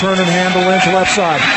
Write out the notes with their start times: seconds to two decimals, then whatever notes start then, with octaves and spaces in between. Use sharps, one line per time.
0.24 F#3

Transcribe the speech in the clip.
Turn and handle Lynch left side.